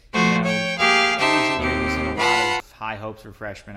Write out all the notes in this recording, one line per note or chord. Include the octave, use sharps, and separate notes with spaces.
F3 A3 F#4 C5
C#5 G5
A#3 G4 G#4 F5
D#4 G4 C5 E5 A5
D#2 C4 G4
F4 B4 F#5 A5 B5